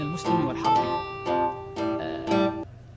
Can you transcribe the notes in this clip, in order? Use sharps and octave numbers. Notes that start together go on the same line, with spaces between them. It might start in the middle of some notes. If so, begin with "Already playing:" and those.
Already playing: G4
A2 F3
A4
F2 F3 G4
F2 F3
A2 G3
A2 G3